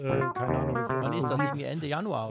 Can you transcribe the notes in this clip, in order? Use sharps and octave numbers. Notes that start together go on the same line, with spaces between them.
A#1
F4
F#4
D#2
A#3
C3
A#2
D3
C#4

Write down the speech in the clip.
Äh, keine Ahnung, das ist Wann ist das? Irgendwie Ende Januar?